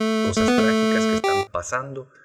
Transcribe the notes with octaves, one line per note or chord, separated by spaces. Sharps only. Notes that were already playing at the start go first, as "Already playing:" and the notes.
Already playing: A3
A3
B3
A3
G4